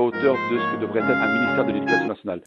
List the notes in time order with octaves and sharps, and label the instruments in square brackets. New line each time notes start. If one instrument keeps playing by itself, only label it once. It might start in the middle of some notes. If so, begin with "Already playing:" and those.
[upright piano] G#2 F3 A#3 [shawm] A#4
[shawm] C5
[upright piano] G#2 F3 A#3 [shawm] C#5
[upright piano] F#2 C#3 G#3 C#4 [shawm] F5
[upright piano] F#2 C#3 G#3 C#4
[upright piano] D#3 F#3 C#4 F4 [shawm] G#5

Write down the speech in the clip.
hauteur de ce que devrait être un ministère de l'Éducation nationale.